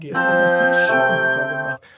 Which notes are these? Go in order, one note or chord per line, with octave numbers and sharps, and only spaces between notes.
F3 C4 C5 A5 G6
C3 A3 G5